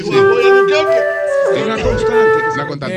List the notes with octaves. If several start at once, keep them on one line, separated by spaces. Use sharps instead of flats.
G4
G4
E5
D5
C#5
G4
A4
A4
B4
A4
A4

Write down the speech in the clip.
Y Juan Boy Albuquerque. Es una constante que Una se constante.